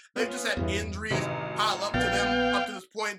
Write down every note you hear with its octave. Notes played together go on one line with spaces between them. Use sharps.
B3 C#4 F4
E2 G2 E3
A1 F#2 C3 D#3
A#1 A#2 B3 F5 G5 A6